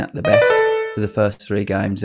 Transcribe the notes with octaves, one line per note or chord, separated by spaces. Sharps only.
D#5
D5
B4
A4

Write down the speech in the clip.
at the best for the first three games.